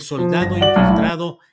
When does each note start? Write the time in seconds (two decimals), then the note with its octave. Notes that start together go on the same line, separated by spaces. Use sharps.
0.18 F3
0.40 G1 A#6
0.61 F#4 D5 F#7
0.76 B1
0.88 A1 E4